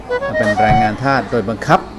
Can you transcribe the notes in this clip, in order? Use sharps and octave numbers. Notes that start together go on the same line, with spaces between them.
B4
C#5
D#5
D#5
F#5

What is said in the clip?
มาเป็นแรงงานทาสโดยบังคับ